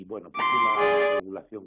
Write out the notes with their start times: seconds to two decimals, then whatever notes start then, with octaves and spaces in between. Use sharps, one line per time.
0.35 C6 D6
0.77 G#4 D5